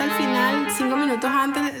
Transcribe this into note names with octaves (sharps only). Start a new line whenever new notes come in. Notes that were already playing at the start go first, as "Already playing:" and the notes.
Already playing: G#3
A4
A#4
A4
G#4
G4
D4
C#4
C4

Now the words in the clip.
al final, cinco minutos antes,